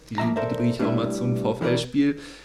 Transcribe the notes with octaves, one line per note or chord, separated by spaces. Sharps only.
F3 A#3 E5 A#5
A4 A#4 C5 D5 E5
G3 A3 D4 E4 B4 E5
F2 E3 D4 A#4 D5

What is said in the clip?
Die, die bringe ich auch mal zum VfL-Spiel.